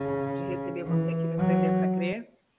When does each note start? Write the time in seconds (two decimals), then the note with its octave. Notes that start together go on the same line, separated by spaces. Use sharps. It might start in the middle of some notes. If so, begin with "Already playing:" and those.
Already playing: C#3
0.87 E3
1.38 F#3